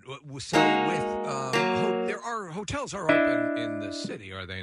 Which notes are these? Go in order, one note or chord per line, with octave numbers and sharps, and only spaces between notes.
G#3 A#3 D#4 F#4
F#3 A#3
D4 E4 D#5 E5